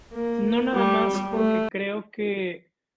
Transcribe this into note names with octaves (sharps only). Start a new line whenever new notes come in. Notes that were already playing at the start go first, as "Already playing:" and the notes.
A#3
G3
A3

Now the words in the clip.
No nada más porque creo que